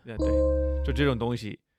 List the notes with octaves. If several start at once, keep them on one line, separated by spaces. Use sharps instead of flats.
C#2 D#4 C5